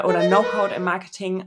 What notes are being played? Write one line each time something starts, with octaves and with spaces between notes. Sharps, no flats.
A4
D#5
A#4
B4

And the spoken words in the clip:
oder No-Code im Marketing